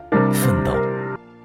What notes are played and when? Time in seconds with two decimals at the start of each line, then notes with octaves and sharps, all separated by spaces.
0.12 C3 G3 D4 A#4
0.42 C5
0.74 A#4